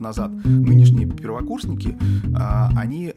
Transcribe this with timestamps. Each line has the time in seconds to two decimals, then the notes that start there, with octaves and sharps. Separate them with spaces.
0.17 G#3
0.45 C3
0.67 B2
0.97 E2
1.10 D#3
1.40 D4
1.63 G1
1.86 B3
2.00 G1
2.24 E1
2.50 B2
2.70 A#2